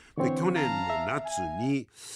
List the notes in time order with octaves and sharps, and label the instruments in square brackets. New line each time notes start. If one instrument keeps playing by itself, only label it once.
[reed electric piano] D3 E3 C4 [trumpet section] C5 C#5 C#6
[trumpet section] F5 A5 A#5
[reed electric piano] E5
[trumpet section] G#5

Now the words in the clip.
で去年の夏に、